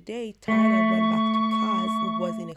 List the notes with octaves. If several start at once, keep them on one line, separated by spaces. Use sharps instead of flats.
A3 C#6